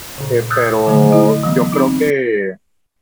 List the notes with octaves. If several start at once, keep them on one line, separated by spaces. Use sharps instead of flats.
A#2 C#3
D#6 E6 F#6 G6 A6
D3 D#3 F#3 A3
E4 D#5
E3 F#3 B3
C4 D#4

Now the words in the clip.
eh, pero yo creo que,